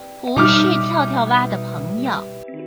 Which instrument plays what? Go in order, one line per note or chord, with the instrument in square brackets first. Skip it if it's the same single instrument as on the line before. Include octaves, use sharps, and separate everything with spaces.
[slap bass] B2 G3 [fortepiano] D#4 D6 F6